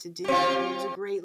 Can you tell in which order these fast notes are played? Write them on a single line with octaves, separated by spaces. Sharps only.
G4 C4 F4